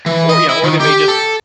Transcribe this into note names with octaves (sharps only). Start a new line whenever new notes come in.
E3
D#5
E4
D#3
G4
A4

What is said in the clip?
or you know, or they may just